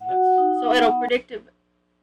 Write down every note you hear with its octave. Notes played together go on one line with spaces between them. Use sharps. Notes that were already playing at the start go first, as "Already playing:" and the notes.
Already playing: F#5
F#4
D#4
B3